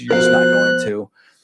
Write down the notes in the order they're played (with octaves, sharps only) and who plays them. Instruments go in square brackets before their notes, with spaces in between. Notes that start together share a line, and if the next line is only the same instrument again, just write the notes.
[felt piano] B2 F3 [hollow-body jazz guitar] A#4 F5 [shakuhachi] C5 [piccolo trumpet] F#6